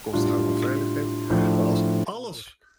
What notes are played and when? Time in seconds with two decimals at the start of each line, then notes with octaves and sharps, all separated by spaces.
0.13 A2 G3 D4 F4
1.30 A2 F3 A3 D4 F4